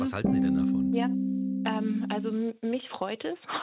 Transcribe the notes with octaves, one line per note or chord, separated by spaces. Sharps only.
G3 A#3 C4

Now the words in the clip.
Was halten Sie denn davon? Ja, ähm, also mich freut es.